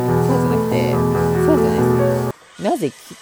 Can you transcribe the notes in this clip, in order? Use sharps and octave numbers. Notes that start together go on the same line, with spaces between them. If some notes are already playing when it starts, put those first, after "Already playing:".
Already playing: B2 F#3
E2
B3
A3
B2
E2
E2
F#4
A3
B2
C#5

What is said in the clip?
そうじゃなくて、そうじゃないですよ。なぜ